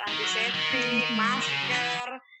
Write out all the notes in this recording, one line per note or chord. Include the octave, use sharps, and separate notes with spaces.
D#3
F#3
D#3
D#3
C#3
F#3
E3